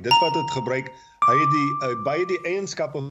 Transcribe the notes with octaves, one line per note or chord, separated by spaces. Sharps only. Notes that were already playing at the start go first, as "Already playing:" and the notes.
A#5
D6